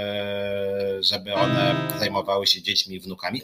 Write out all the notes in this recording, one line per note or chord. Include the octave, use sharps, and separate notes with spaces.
C3 D#3 F3 D#4 E4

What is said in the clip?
żeby one zajmowały się dziećmi i wnukami.